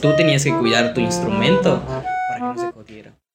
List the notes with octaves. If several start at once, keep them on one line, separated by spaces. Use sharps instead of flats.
D#5
E4
G4
D#5
F3
G3
B4
F#3
C3
F#5
B3
F4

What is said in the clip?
tú tenías que cuidar tu instrumento para que no se jodiera.